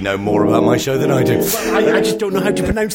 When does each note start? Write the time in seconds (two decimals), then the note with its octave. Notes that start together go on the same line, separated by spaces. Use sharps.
0.24 E3 G3 A#3 D#4 G4
0.92 D3 F3 A#3 D#4 G4
1.62 G#3 B3 E4 A4
2.31 D3 G3 A#3 C#4 F#4